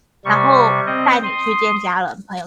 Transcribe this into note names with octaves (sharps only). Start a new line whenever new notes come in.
C3 G3 C#6
C4 D#5
C6 D#6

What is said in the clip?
然后带你去见家人朋友？